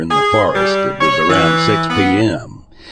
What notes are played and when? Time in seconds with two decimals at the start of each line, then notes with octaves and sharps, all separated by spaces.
0.10 G#4
0.55 G3
1.00 C#5
1.29 E3
1.89 B3